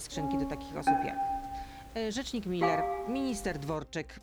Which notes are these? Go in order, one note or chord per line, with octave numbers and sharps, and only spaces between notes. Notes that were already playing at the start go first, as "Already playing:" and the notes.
C#4
C#4
G4 F5 G#5 D6